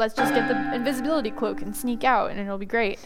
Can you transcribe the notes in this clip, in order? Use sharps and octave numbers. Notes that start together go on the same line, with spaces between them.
D3 C4 F5 G5 G#6